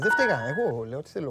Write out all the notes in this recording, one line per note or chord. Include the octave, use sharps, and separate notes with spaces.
F#6
A#5
G#6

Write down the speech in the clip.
Δεν φταίγα. Εγώ λέω τι θέλω.